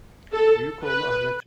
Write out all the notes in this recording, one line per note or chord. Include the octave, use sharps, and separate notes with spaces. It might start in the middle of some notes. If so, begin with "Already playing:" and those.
A4
B4